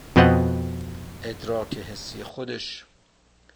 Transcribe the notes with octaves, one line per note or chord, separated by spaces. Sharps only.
F2 B2 B3 C4 D#5 F#5